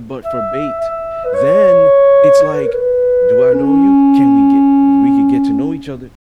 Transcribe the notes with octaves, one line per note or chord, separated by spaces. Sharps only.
E5
E5
B4
C#5
C#5
B4
A#4
B4
C#4